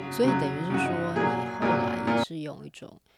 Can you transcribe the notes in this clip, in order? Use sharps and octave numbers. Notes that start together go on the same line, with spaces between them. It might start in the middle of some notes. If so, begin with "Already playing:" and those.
Already playing: C#3 F#3
C#3 F#3
C#3 F#3 F#4
D#4
A#2 F#3 G#4
A#2 F#3
A#2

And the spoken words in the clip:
所以等于是说，你后来也是用一种